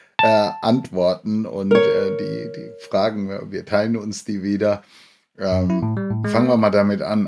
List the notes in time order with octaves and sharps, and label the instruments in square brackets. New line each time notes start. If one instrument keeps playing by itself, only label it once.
[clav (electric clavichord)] A5
[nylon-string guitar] A#4 C#5
[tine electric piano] F#2
E4
A2
G3
A2
G#3
A#3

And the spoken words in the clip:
äh, antworten und äh, die, die Fragen, wir teilen uns die wieder. Ähm, fangen wir mal damit an.